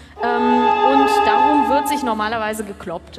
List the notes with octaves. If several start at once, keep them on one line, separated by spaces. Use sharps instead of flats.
G#4 A5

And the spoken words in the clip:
Ähm, und darum wird sich normalerweise gekloppt.